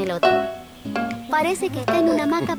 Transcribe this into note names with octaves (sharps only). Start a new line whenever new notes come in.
F#4 E5
A#3
A3